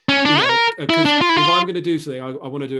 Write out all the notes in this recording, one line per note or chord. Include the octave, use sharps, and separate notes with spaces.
C#4
D4
C#5
A#4
E4
D4
F4
E4
F4